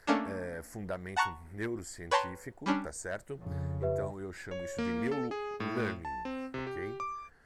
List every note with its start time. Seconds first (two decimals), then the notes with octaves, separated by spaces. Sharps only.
0.07 A3 A#3 C#4 D4
1.16 F#5 A5 A#5 C#6 F#6 C#7
2.11 B4 C#5 G5 A5 A#5 C6
2.66 G3 C#4 D4
3.38 F2 C#3
3.82 G4 B4 E5
4.51 C#5
4.78 A#3
5.12 A4
5.31 G#4
5.60 A2
6.05 A5
6.25 C4
6.54 C3
6.67 G4
7.00 D6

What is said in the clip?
é, fundamento neurocientífico, tá certo? Então eu chamo isso de neurolearning, ok?